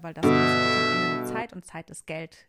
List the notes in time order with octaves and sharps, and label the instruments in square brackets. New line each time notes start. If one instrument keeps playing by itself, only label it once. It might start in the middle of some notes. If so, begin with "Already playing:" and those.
[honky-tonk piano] G2 D3 [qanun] B2 [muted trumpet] E5